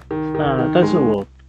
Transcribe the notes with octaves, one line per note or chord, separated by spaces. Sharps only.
D#3
D#3
D#3
G#3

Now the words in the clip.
那但是我